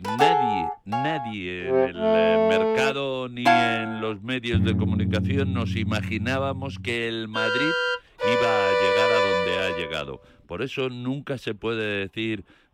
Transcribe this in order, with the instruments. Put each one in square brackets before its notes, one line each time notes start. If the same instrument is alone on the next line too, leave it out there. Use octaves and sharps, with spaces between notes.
[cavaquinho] B4 A5
G#4 A4 F#5 D6
C#5 F5 G#5
[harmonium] C3
A3
[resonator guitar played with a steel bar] E4 C#5 F5 F#5 A5
[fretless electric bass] F#2 A2
[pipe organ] B4 F6 G6
[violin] B4 D5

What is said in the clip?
Nadie, nadie en el eh, mercado ni en los medios de comunicación nos imaginábamos que el Madrid iba a llegar a donde ha llegado. Por eso nunca se puede decir